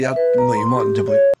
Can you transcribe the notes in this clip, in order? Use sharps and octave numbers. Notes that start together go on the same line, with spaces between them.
E5
B4
A#5
C6
G4
C#5